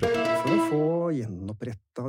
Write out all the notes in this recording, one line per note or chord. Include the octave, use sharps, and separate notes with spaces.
A#3
E4
E4
E4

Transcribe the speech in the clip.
kroppen. For å få gjenoppretta